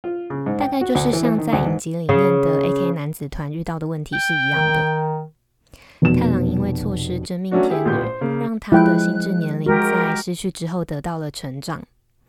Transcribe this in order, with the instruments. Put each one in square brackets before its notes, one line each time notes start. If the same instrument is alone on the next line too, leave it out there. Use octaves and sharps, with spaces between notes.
[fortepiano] F4
C#3
G#2
G5
F#4
D2
E3
E3
D#3
D2
G#2
[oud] C#3
[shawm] G5
[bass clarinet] D#3
[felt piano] F1 B2 E7
[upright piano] F#3 A3 C#4 D4 F#4
E4 G4 G#4
A1 A#2 G4 B4 G6
C5
C#3 A#3
[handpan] F3 G#3 [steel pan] E4 G5 [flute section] F#6
[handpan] G#3 F#4 [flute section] G4 A#4